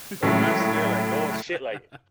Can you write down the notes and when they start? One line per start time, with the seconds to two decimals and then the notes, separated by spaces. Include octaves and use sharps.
0.23 A2 C#3 F#3 G#3 A3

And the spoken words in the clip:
so. The man's there, like, oh shit, like